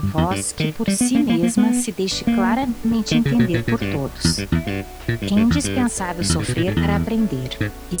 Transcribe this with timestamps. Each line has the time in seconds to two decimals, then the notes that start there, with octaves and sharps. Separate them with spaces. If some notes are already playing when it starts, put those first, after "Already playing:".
0.03 G2
0.18 E2
0.31 G2
0.60 D#3
0.88 G3
1.01 B3
1.15 A#3
1.29 A#3
1.43 A#3
1.57 B3
2.27 A#3
3.11 D#3
3.25 C#3
3.39 B2
3.54 A#2
3.68 A#2
3.81 G2
4.24 E2
4.38 G2
4.52 E2
4.67 G2
5.08 A#2
5.22 G2
5.36 G2
5.50 E2
5.64 G2
6.21 G2
6.29 E2
6.39 G#2
6.48 B2
6.57 A#2
6.67 G#2
6.76 E2
7.61 G#2